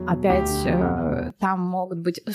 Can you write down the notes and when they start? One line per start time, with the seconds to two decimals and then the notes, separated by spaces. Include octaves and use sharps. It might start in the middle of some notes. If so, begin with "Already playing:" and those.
Already playing: E2 F#3
0.11 B2
0.30 D2 G4
0.48 D3
0.66 F#3
0.84 B2 F#5
1.03 E2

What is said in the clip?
Опять э, там могут быть...